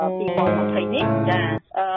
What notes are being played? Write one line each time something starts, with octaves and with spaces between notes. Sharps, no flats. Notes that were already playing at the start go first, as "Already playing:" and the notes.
Already playing: F#3
F3
F#3
G#2 G#3
C#2 A2 C#3 A3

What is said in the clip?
2020នេះចា